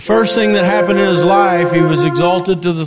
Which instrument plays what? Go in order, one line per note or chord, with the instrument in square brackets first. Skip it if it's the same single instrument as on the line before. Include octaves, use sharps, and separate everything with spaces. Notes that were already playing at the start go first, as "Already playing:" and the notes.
[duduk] F4 [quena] C5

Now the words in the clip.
first thing that happened in his life, he was exalted to the